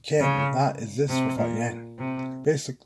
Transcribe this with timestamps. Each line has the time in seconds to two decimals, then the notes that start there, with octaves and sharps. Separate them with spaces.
0.20 C#3
1.09 C3
1.39 A#2
1.98 C3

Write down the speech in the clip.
can't not exist without yang. Basic,